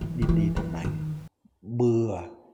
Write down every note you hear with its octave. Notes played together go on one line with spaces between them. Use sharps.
E3
D#3
E3
E3
D#3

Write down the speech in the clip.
ดินดีตรงไหนเบื่อ